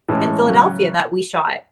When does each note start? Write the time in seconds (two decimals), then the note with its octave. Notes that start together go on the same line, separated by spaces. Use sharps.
0.08 A2 E3 G#3 C#4
0.47 C#3 F#3 C#4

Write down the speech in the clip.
in Philadelphia that we shot.